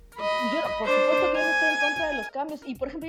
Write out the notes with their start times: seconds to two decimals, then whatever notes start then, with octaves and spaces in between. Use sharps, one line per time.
0.19 D#5 B5
0.85 D4 C5
1.36 G#5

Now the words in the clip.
yo por supuesto que yo no estoy en contra de los cambios y por ejemplo